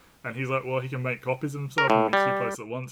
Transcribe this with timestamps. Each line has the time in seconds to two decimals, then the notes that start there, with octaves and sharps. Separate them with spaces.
1.78 A#4
1.90 A2
2.13 G3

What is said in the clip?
And he's like, well, he can make copies of himself. He can be two places at once.